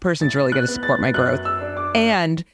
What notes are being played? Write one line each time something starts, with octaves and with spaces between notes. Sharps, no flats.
A2 A6
F#6
B3
A6
F#2 F#6
E6
D4
D6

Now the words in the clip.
person's really going to support my growth. And